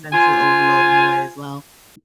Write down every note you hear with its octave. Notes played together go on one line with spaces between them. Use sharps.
F4 C5 G#5